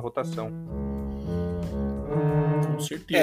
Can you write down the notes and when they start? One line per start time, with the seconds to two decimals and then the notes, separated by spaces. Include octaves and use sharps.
0.20 E3
0.67 C#2
1.24 F2
1.69 C#2
2.06 D3 D#3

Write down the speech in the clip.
rotação. Com certeza.